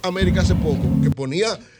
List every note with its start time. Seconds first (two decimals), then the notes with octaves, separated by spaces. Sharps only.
0.21 G1 F2 F#3 A3
0.41 F#1 B1 F#2 F3
0.83 F2 D3 A3 C4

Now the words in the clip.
America hace poco, que ponía